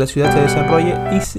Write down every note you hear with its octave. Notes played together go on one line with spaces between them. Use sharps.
B2 G3 G5
F#5
G5
F#5
E5